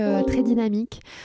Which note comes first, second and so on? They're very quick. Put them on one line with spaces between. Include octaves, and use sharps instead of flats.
C#4 A#4 G4 C4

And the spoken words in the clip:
euh, très dynamique.